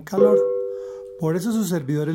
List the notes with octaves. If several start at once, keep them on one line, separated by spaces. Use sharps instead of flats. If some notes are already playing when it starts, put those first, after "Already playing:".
G4 B4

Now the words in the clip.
calor. Por eso sus servidores